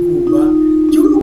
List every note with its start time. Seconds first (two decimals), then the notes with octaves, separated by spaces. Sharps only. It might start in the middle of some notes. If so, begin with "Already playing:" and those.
Already playing: F4
0.27 D#4
0.89 D4